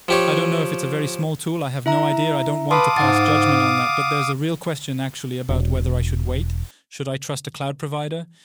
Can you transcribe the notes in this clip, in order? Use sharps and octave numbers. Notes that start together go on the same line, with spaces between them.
F3 G4 C#5
E4 E5 A#5
B4 F5 A5 C6 D6 D#6
G#2 F#5 A6
E1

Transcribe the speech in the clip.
I don't know if it's a very small tool. I have no idea. I don't want to pass judgment on that. But there's a real question actually about whether I should wait. Should I trust a cloud provider?